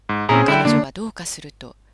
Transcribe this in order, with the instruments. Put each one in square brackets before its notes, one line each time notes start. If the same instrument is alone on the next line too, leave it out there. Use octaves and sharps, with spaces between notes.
[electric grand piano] G#2
[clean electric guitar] A#2 E4 A#5 [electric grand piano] C4 C#4 G#4
[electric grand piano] D3 G5 [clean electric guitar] E4
[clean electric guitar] D3 A#3 [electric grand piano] D4